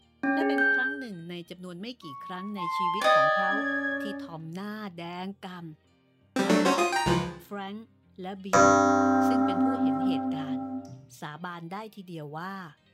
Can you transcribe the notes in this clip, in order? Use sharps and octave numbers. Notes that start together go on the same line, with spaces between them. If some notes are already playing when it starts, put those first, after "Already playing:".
C#4
G#4
G6
C#6
A5 C6
D5 D#5 G5 G#6
C#4
G3 C4
F#3 A3 D4
C#4 F#4 C5
F4 D#6
G5 A#5
C#2 E3 F3
G2 C4